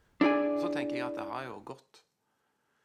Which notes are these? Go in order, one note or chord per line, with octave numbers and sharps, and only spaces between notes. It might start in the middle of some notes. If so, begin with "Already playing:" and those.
D4 E4 G#4 D5 G#5